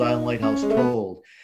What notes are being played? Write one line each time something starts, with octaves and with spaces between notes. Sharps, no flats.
D#4
C#4
G#3
A3
B3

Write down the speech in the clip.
Island Lighthouse told.